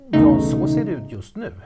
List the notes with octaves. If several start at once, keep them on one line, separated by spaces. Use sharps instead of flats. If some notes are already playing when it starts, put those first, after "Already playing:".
B1 E2 C#3 A3 D#4